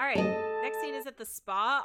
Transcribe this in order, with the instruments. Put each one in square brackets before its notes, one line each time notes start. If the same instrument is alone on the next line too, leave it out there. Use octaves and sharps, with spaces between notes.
[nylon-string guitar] A4 D#5 [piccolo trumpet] A5